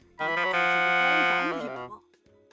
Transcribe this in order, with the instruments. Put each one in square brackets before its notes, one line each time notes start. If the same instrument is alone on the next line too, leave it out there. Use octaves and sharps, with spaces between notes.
[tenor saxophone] D#3 [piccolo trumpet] B5
[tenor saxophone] E3
F3
F#3
[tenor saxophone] F3 [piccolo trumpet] F#5
[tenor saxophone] E3 [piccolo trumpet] F5
[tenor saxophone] D3
C3
B2